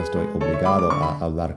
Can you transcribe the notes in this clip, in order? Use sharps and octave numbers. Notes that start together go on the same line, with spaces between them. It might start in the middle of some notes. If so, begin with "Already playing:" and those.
Already playing: G#4 B4
G#3
D3 A4 C#5
C#5 E5
G#3 B5 D6
D6
D3 C#6
B5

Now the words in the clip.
estoy obligado a hablar